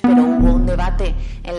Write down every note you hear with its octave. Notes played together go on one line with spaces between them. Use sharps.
B3
D1